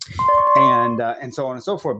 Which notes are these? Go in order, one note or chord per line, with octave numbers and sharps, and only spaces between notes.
C6
D5
C#6
C6